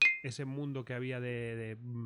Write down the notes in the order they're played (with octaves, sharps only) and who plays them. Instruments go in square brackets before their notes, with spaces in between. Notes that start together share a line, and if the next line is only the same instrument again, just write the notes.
[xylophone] C7 D#7